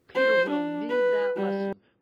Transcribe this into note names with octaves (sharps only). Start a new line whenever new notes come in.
C5
D4
B4
G3